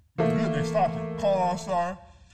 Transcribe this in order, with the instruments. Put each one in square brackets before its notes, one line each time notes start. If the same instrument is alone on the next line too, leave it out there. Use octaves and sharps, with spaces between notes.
[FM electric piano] E3 [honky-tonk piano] A3 A#3